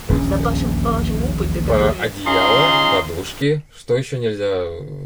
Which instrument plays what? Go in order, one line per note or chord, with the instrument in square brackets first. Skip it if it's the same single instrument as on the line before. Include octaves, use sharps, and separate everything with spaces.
[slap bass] D#1 A#1 E2 C#4
[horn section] C#4 D#4 F4 G#4 A#5 C6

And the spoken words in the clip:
То есть, Да, э, по, вашему- по вашему опыту, по который... одеяло, Да. подушки, что еще нельзя?